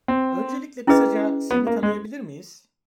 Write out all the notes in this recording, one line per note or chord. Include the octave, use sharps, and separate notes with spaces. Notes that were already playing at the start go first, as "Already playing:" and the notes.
C4
C#4 E4 G#4 B4 D#5
B3
A#3
G#3